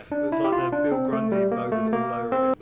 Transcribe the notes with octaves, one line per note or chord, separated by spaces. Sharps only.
D4
E4
G4
F4
D4
C4
A3
G3
A#3
A3
A#3
C4